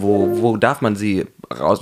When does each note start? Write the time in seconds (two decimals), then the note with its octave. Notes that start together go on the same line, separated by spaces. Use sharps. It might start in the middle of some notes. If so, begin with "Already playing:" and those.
0.07 G#4
0.13 D5
0.18 F4